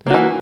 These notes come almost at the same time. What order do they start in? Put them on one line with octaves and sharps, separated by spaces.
A#3 F#4 E3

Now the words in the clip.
Ja.